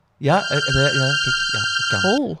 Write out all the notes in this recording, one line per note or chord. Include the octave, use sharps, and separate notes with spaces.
F6 G6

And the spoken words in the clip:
Ja, eh, ja kijk, ja, het kan. Hol.